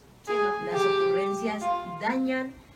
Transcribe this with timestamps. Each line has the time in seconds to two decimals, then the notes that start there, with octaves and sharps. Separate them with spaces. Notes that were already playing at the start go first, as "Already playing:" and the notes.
0.28 G#4
0.73 G4
1.62 F4